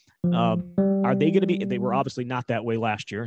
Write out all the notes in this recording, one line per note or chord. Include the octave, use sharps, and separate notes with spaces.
F3
G3